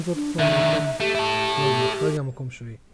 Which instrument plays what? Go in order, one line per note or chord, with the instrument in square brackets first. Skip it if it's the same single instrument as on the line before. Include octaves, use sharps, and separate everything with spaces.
[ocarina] D4
[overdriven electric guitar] D3 D#3 [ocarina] E5
[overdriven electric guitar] A3 [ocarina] G4
[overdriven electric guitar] E4 A4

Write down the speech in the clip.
למצוא את עצמם במקום מאוד נוח. כרגע המקום שביעי,